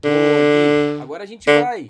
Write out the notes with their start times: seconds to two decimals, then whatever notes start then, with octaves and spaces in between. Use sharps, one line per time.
0.05 D3
1.47 D3